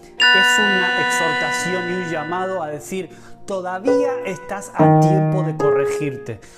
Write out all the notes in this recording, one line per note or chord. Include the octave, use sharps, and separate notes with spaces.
B3 B5 F#6 A6 F7
B4
D#3
G#4